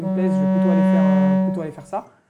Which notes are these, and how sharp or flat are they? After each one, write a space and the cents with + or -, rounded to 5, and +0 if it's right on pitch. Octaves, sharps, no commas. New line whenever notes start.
F#3 +35